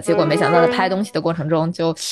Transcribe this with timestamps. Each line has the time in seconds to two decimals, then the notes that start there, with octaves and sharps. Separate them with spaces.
0.06 G#3
0.18 E4
0.30 G#4
0.41 G#4
0.53 B3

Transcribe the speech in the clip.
结果没想到在拍东西的过程中，就